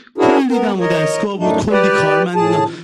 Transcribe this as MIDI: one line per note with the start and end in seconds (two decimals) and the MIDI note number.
0.18 0.38 61
0.18 0.38 62
0.18 0.38 64
0.18 0.38 66
0.18 0.38 68
0.18 0.38 70
0.51 0.71 59
0.51 0.71 70
0.80 1.22 70
0.80 1.22 73
0.80 1.22 75
1.39 1.59 42
1.39 1.59 45
1.39 1.59 57
1.39 1.59 62
1.39 1.59 63
1.71 2.22 67
1.71 2.22 71
1.71 2.22 74
2.35 2.64 45
2.35 2.64 68
2.35 2.64 81